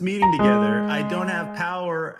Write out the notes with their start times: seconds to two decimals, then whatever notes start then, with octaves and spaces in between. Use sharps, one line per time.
0.22 A#5
0.39 G#3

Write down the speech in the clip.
meeting together. I don't have power.